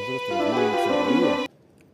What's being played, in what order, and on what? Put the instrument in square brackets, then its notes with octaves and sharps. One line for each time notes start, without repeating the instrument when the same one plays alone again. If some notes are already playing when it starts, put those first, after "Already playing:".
Already playing: [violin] B4
[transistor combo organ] F4
D4 E4
G4
F#4 G#4
F4 G4
C4 D4
B3 C#4
C4 D4